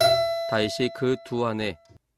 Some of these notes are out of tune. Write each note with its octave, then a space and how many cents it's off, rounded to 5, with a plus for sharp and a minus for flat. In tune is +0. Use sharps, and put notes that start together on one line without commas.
E5 +25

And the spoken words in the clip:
다윗이 그 두 안에